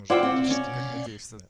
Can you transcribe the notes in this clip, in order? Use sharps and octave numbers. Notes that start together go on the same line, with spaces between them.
E4 F4 C5 D5 F#5 G5
C4 F#5
C#4